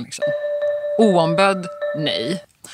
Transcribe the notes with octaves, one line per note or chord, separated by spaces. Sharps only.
D5
D5
D5
E6
D5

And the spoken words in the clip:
Liksom. Oombedd? Nej.